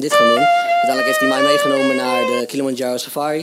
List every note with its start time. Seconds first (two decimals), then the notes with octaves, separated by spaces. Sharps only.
0.11 D5
0.39 F5
0.67 F5
0.96 D#5
1.38 D5
1.79 C#5
2.07 C5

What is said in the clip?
dit gaan doen. Uiteindelijk heeft hij mij meegenomen naar de Kilimanjaro Safari.